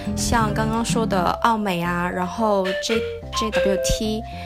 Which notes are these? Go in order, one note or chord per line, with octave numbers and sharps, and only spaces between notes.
E1 C#2 G#3
B1 D3 A#3 D4
E3 G3 C#4
D5
A#4
C6
C5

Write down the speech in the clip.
像刚刚说的奥美啊，然后 JJWT，